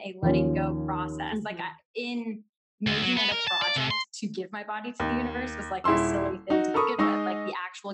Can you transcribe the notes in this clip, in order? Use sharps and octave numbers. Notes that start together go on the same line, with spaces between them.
D#2 F3 C#4
D2
F#3
B3
A#4
A5
D5
C3
C6
D#2
D#1 E4 G#4 C6 E6
D#4 F#4
A4 A#4 B5 C#6 D#6
G#3 D#4 D#5 C#6 E6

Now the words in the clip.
a letting go process. Mm-hmm. Like I, in making it a project to give my body to the universe was like a silly thing to begin with. Like the actual